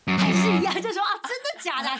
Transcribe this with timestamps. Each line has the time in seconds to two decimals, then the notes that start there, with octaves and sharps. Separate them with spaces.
0.07 F#2
0.18 F#2
0.26 F2
0.33 F#2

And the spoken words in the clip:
还是一样，就说啊，真的假的？